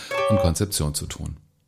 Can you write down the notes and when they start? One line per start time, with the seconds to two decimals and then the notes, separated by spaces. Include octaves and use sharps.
0.11 C#5
0.14 A5
0.18 G4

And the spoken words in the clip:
und Konzeption zu tun.